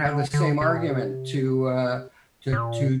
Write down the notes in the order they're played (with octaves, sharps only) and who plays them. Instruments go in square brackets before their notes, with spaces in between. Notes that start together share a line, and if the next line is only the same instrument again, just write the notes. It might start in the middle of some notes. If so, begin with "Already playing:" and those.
[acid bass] D3
D3
C3
A#2
C3
A2
A#2